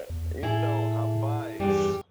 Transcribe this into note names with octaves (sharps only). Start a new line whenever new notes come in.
E2
A2 E4 G#4 A4
E2 G2 G3